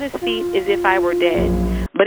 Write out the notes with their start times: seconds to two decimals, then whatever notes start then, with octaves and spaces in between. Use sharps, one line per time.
0.21 F4
1.33 A#1 F#2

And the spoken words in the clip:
his feet as if I were dead. But